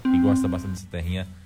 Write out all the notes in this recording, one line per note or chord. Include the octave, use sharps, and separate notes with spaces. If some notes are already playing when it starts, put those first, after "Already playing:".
C4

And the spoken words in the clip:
E gosta bastante dessa terrinha,